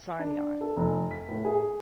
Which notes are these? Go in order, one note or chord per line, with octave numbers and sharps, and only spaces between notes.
D4
A4
F1
B6
A2
G#4